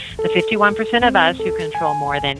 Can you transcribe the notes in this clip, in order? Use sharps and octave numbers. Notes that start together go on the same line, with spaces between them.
A4
C4
A4
G#5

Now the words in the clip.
the 51% of us who control more than